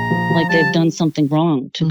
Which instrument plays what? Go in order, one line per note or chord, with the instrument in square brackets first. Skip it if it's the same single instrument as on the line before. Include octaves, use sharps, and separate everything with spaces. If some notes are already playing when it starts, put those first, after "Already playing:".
Already playing: [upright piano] A#1 [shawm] A#5
[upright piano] F3
F3
[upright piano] G3 [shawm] A5